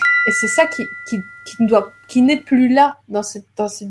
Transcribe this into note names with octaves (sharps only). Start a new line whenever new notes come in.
F6 B6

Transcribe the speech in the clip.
Et c'est ça qui, qui, qui, doit, qui n'est plus là dans cette, dans cette